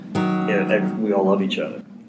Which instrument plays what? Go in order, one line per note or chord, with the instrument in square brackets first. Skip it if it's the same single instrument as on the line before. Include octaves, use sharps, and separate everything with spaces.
[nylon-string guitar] D#3 F#3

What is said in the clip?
yeah, and we all love each other.